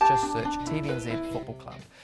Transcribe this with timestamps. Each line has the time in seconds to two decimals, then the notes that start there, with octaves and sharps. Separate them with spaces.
0.01 G4 A5
0.23 D4
0.45 D4
0.67 E4
0.89 B4
1.10 E4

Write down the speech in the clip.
Just search TVNZ Football Club.